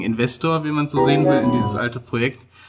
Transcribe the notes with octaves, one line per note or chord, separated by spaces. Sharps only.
E2 G4 B4 A#5
F5
D#4 C#5 F#5
D#1 B5
G#2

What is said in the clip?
Investor, wie man so sehen will, in dieses alte Projekt.